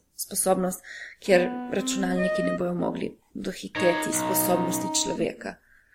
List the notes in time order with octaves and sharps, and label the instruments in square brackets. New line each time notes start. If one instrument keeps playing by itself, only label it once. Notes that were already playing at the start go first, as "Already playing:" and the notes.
[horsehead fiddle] B3
C4
D#5
[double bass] D#4 [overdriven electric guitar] A#4 C#5 [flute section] G#6
[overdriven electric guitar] B1 [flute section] C#4 A#5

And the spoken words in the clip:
sposobnost, kjer računalniki ne bojo mogli dohiteti sposobnosti človeka?